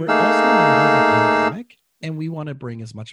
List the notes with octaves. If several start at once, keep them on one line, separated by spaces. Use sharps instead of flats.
A3 A#3 D#4 G#4 F5 E6